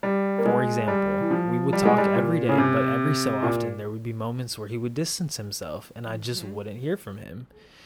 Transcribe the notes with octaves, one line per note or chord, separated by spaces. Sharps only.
G3
A#3
G#3
G3
E3
F3
G3
G#3
G3
A#2
C#3
C3
A#2